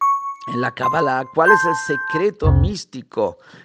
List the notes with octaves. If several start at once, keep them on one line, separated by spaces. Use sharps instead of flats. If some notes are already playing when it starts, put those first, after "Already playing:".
C#6
C6
A5 C6 G6
C2 F2 C3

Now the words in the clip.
en la Kabbalah cuál es el secreto místico